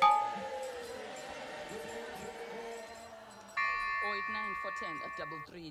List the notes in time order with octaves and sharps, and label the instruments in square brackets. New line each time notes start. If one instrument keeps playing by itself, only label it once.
[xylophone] G#5 A5 D#6
[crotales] C#6 D6 A6 A#6 C7 D7